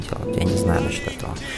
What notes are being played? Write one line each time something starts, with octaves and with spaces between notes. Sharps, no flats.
F2 A2 B3 B4